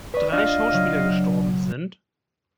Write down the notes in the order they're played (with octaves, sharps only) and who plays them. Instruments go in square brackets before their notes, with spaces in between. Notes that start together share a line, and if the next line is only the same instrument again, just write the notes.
[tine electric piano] B4 D5 [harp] B5 C#6 D#6
[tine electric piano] D4 D5 [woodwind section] F4 D#5 F5 [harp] C#6 A6
[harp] C#3 F#3